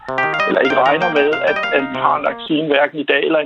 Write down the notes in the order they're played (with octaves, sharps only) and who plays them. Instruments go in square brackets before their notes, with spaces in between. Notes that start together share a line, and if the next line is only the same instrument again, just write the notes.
[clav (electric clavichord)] C3
G4
D#3
F5
G3 D#5
D#4
F5
C3 G5
D#3 A#5
A#3 G5
D#4 G5
C3 F5
G3 G5
D#5
A#3 F5
D#4
C3
G3
A#3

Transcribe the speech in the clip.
eller ikke regner med, at, at vi har en vaccine hverken i dag eller i